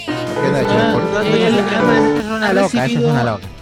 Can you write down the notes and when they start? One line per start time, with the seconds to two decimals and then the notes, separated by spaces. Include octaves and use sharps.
0.08 B2 D#4 F4
0.36 G#3 A4 B4
0.65 D3 A4 B4
0.94 G3
1.22 G3
1.51 A#2
1.80 D3 B4
1.88 A#4
1.97 A4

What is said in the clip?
¿O qué no ha hecho? Ah, Por- él es una- es loca, eso es una loca.